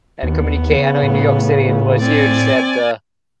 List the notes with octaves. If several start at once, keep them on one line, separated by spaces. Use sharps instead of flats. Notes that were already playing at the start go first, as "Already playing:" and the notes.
D#2 B3
C#3
A2
C4 D5 G#5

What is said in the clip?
and communicate. I know in New York City it was huge. They had uh,